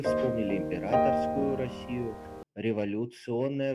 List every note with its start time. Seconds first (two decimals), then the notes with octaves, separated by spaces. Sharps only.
0.04 D#2 C5 D#5
0.49 D#3
0.92 D#2 D#5 G5
1.37 G3